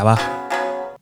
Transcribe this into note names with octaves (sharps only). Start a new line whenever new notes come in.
C#3 F#3 B3
C#3 F#3 B3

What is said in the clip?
abajo.